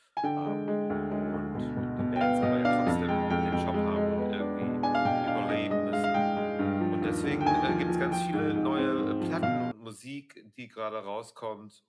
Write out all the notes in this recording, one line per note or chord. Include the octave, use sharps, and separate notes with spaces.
G#5
D3 G5
G#3
G#3
D2
G#3
D2
B2
B2
B2
G5
B3 F5
B2 D#5
D4 F5
F2
G#3 G5
F2 G5
F2 G5
G#3
G#3
B3
D4
B2
D4 G#5
F5
B2 G5
D4 F5
G2 D#5
G#3 D#5
G#3 F5
F5
G#3 G5
G#3
G2
F3
D#2
D3
G5
D#2 G#5
F3
F3
F3 G5
G#2
G#2
C4
G#2
F3
B2 F5